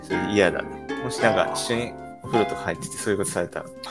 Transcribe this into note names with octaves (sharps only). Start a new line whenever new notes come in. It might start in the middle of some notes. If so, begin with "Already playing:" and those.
G3 A#3 D#4 G#4
C#4 A4
F#4 G#4 A#4 B4 E5 G5
B4 F5 G#5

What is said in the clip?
それ嫌だね。もしなんか一緒にお風呂とか入っててそういうことされたら、